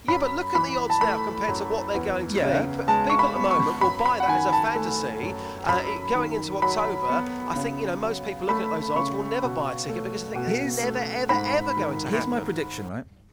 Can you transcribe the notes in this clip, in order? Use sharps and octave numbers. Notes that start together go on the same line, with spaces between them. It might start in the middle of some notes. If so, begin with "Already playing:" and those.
F#2 B5
E3 B5
A5
A3 B5
F#2
E2
C#3
G#3 A5
C#6
B5
B3
C#6
F#2 B5
B5
F#5
D#3 G#5
A5
A3
F#2
F#2 B5
D#3
F#3 B5
B3
C#3
F#3
A3 B5
C#3 C#6
B2
A3
B2
A3
G#2 B5
D#3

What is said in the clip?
Yeah, but look at the odds now compared to what they're going to Yeah. be. P- people at the moment will buy that as a fantasy. Uh, it, going into October, I think you know most people looking at those odds will never buy a ticket because I think it's Here's- never, ever, ever going to Here's happen. Here's my prediction, right?